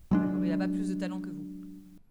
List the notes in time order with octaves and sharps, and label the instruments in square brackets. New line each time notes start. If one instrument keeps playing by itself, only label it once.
[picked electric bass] F#3 G#3 D4